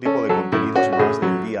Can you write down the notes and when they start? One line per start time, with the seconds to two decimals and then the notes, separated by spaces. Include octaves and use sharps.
0.05 C#4 A4
0.29 F#3 A4
0.52 A2 E4
0.75 C#4 F#4
0.93 F#4
0.99 A2 G#4
1.22 F#3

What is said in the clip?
tipo de contenidos más del día